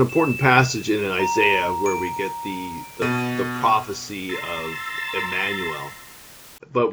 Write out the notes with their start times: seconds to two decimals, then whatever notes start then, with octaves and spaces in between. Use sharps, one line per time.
0.09 E7
1.19 A#5
1.86 D7
3.02 B2 D#7
4.29 A#5 C6 E6 A6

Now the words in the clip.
important passage in Isaiah where we get the the, the prophecy of Emmanuel, but